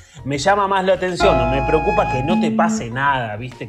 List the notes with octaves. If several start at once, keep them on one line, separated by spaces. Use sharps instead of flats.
A1 F4 E5 G#5
A3